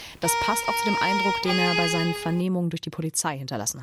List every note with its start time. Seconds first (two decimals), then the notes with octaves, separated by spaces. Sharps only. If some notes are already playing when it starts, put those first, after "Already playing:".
0.23 A#4
0.64 A#4
1.46 G#4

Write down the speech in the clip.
Das passt auch zu dem Eindruck, den er bei seinen Vernehmungen durch die Polizei hinterlassen